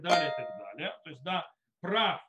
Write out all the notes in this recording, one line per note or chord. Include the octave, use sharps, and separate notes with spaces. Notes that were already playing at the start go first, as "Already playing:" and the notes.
D#5 F5 A#5